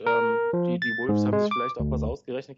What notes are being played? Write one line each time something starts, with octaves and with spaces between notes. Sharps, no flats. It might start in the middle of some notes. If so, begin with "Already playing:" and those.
A#4
F3
A6
G#2
G#3
D6
D2